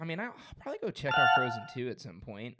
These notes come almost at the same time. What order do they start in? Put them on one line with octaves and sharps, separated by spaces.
A5 F6 F#5 F5